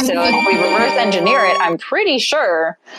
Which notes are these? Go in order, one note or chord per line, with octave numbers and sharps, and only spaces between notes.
D#4 D7
G3
C#6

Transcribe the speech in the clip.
So if we reverse engineer it i'm pretty sure